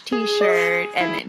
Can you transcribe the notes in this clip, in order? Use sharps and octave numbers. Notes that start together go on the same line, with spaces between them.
G#4
E4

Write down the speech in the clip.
T-shirt, and then